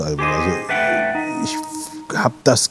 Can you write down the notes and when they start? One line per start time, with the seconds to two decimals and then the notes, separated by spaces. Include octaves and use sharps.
0.19 G4 G#4 C5 D#5
0.69 A3 B4 E5 F#5 G5
1.15 D#4